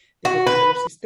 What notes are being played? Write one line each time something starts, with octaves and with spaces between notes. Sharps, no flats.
F#4
B4